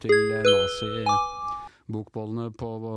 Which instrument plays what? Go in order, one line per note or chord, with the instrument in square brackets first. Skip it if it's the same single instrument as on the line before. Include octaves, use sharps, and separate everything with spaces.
[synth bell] G#4 G#6
B4 E6 G7
G#5 D6